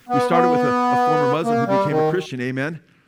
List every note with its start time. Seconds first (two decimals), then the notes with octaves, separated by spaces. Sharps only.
0.09 B3
0.31 B3
1.44 A#3
1.67 G3
1.89 D#3